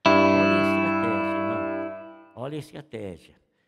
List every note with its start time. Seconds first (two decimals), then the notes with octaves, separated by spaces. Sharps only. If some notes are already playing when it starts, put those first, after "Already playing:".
0.06 G2 E4